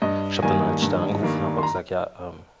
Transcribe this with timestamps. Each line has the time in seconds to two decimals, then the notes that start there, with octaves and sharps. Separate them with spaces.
0.02 G2 D#5
0.43 D#3 G3 A#3 G#5
0.82 G2
1.23 D#3 G3 A#3
1.58 C6
1.63 A#5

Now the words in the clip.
Ich habe dann, als ich da angerufen habe, gesagt, ja, ähm,